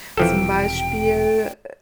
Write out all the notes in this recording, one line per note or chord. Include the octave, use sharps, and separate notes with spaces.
E1 C3 E3 F3 A4 G5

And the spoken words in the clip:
Zum Beispiel